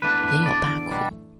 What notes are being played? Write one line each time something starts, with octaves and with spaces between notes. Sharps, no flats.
E2 D3 A3 D4 B4
B4
D5
B2 G3 D4